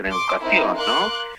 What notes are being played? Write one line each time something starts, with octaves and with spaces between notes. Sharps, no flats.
C6 D6
C4 D#4 E4 A#4
A#4 F5 C6 D6 F#6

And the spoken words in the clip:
en educación, ¿no?